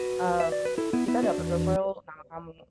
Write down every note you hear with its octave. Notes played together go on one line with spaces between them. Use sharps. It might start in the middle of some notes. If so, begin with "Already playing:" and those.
Already playing: F#4 B4
E5
D5
B4
E4 A4
B3 E4
B3 E4
D4 F#4
E2 E3